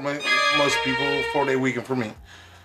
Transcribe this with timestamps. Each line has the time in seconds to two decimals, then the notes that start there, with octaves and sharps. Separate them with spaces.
0.23 D5 D#5 D#6 G#6 C7
0.71 A#4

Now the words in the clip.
for mo- most people, four day weekend for me.